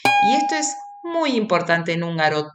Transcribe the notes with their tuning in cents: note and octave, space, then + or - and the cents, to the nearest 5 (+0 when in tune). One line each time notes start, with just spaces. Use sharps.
G#5 -35